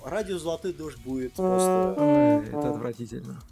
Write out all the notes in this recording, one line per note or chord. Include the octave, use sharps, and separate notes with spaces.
F#3
D4
D3